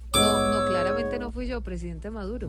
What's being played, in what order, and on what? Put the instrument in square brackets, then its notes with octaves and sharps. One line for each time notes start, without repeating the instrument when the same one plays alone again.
[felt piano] G#2 B3 D#5 [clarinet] C#5 [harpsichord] D6 [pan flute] E6